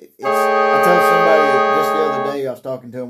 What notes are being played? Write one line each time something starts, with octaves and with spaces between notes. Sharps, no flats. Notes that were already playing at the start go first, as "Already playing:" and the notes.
A3 G#4 C#5 D#5 G5